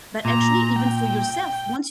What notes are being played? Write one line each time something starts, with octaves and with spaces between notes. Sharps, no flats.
A#2 A#5
G5